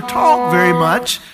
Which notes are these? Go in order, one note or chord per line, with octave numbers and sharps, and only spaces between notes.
B3